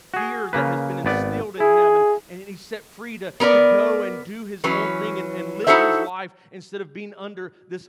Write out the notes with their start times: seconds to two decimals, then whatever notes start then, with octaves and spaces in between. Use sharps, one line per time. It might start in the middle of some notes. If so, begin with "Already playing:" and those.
0.14 F#4 G#4
0.53 C#3 A#3 B4
1.05 G#1 B3 D5
1.60 E4 G#4
3.40 B3 A#4 B4 D5
4.64 E3 F#3 C#4 B4
5.67 D#4 E4 F#4 A4 C5 E5